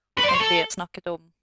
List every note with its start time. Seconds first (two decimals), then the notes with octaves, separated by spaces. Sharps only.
0.18 B4
0.24 D5
0.29 C5
0.34 C#5
0.40 A4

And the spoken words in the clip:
som blir snakket om.